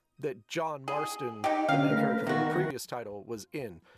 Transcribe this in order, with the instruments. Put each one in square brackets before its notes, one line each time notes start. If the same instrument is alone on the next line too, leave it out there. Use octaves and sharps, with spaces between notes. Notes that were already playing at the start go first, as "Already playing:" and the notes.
[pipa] G#4
D#4 G4
[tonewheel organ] D3 C#4 [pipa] F5
[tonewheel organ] A3 A#4 B4
[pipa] C3 F#4 [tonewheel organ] D#3 B3 A#4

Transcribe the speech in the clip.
that John Marston, the main character from the previous title, was in.